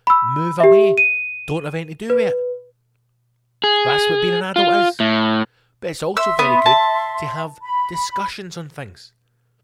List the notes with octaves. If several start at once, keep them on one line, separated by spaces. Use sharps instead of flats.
B5 E6
G4 E5
D#7
B4
G#4
F4
A2
E5 C6 E6
B3
A5
B5